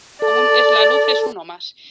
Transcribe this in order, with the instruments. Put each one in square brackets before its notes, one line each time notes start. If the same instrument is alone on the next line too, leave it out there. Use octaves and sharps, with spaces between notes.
[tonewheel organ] A4 [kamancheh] D5